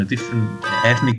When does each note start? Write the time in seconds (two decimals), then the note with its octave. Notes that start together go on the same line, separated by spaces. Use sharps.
0.17 F4 A#4 D6
0.64 C#5 A5 B5 D6 D#6 G6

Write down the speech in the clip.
the different ethnic